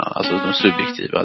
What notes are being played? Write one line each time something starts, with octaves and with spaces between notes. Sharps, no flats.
C#4
B3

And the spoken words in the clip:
alltså de subjektiva,